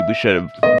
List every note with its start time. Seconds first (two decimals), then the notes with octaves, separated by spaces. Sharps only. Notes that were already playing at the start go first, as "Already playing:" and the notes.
Already playing: E5
0.63 B3 D#5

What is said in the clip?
we should have